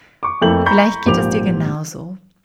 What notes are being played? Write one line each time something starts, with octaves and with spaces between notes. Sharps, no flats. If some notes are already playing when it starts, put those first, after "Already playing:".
C#6 D6
F2 A3 A#3 E4 G6 F#7
A#5 B5 C#6 G6
G#1 A#2 F3 G4 D6 F7